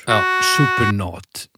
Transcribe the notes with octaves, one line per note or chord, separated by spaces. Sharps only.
F#4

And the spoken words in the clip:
Já, Supernaut.